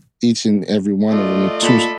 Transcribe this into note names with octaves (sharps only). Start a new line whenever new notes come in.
A3 F4 D5 D#5
A#2 A4 B5